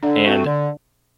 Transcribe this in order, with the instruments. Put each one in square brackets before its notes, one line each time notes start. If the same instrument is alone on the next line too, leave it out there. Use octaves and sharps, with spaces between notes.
[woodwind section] D3 [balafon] D4
[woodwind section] A3 C4 F#4
D3